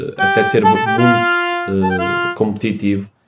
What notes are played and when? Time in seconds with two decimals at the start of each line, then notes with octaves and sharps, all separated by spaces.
0.19 G4 G5
0.64 A4 A5
0.75 A4 A5
0.86 G4 G5
0.98 F4 F5
1.83 A5
1.90 G5
1.99 F4 F5